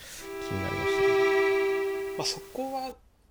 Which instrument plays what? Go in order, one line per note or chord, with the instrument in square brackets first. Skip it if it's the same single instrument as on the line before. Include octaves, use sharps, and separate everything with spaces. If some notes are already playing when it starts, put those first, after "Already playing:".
[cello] E4 G4